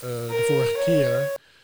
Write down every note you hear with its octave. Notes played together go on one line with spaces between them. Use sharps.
A#4
C#5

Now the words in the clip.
de vorige keer